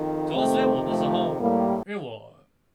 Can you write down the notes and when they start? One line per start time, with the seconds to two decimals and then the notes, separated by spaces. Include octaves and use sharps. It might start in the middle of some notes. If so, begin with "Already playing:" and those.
Already playing: F2 D#3
0.33 F2 C3 D#3 A3 C4
0.87 F3 A3
1.39 A2 G3 A#3